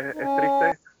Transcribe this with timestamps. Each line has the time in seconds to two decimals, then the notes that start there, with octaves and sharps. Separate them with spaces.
0.14 D#4
0.20 C#4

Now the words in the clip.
es- es triste